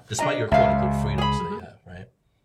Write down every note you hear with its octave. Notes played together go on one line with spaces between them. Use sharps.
D4 D#5 A#5
C#2 E5 F5
G#4 B5